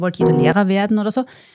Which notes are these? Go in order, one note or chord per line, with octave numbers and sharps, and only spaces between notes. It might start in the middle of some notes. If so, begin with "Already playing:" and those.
E3 B3 F#4 A#4